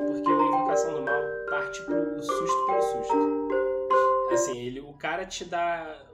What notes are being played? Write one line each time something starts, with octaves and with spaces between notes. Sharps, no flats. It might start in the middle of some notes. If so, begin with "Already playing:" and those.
Already playing: D4 G4 D5
D4 F4 C5 C6
A#5
G5
G4 A#4 D5
G4 A#4 D5 G6
G4 D5 F6
D4 F4 A#4 D5
G4 C5 D6
C6
G4 A#4 D5 G5
D4 G4 A#4 A#5
G4 C5
G4 C5 C6
F4 D5